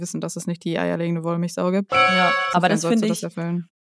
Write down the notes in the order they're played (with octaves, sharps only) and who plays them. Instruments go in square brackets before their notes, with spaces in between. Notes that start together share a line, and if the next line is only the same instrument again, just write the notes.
[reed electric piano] C5 [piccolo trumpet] C#5 [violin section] F#5 [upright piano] E6 D7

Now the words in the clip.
wissen, dass es nicht die eierlegende Wollmilchsau gibt. Ja. Aber Insofern das finde ich, das erfüllen.